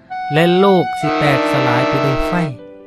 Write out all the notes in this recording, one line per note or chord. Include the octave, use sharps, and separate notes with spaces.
F#5
D#3 E5
D4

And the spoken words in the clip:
และโลกสิแตกสลายไปด้วยไฟ